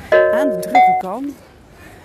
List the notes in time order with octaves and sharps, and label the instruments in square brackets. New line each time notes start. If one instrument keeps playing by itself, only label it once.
[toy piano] F#4 A#4 C#5 D#5
F#5